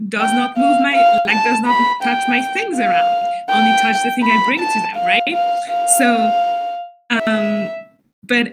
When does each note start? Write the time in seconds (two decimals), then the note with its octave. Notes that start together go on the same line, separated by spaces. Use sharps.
0.20 G5
0.57 F5
0.93 F5
1.30 A5
1.66 B5
2.03 G5
2.76 F5
3.49 G5
4.23 B5
4.59 A5
4.96 F5
5.32 F5
5.69 F5
7.15 E5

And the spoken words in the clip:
does not move my like does not touch my things around only touch the thing i bring to them right? So um but